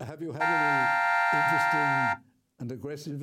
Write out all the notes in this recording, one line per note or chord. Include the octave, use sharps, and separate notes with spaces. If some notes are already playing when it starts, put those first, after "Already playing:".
F5 G5 A5 A#5